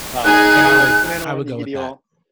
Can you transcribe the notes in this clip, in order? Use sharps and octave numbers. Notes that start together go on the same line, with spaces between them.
D#4 G#4 G#5 F#6